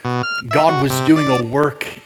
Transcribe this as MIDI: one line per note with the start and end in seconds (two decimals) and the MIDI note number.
0.05 0.22 47
0.23 0.40 89
0.51 0.63 76
0.69 0.82 66
0.90 1.08 48
1.16 1.40 74